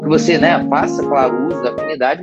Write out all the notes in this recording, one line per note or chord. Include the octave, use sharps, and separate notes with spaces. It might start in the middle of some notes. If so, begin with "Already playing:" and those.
Already playing: D#3 G#3
A#3
C#4
C#4
F4
G#4
A#4
C#5
D#5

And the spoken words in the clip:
que você né, faça, claro, uso da afinidade,